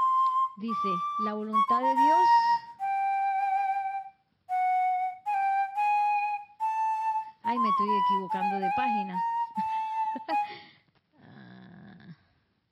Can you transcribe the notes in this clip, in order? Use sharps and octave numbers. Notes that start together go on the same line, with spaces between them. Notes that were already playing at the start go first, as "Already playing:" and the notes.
Already playing: C6
D6
C#6
C6
A#5
A#5
G5
F#5
G#5
G5
G#5
A5
A#5
C6
C#6
C6
B5
A5
G#5
G5
G5
G#5
A#5
A5
G#5